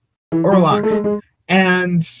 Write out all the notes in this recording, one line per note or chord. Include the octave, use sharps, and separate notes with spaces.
E3
F#3
G#3
A3
G#3
G#3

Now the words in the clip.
orlok. And